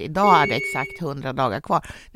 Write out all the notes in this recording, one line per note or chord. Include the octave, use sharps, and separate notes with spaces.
G4 G#4 C#7 F7